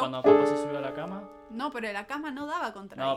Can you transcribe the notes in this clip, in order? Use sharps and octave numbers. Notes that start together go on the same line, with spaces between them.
D4 G#4 A4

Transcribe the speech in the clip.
cuando capaz se subió a la cama. No, pero la cama no daba contra ahí.